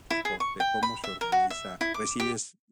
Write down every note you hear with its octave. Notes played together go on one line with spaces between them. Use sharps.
E4
G#4
C#6
G5
B5
E5
A#4
F#4
E5
E4
D6
G4